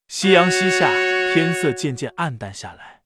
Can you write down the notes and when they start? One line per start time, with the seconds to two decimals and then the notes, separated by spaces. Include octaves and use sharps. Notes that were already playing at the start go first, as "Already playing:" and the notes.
0.25 F#4 C#5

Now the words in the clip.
夕阳西下，天色渐渐暗淡下来。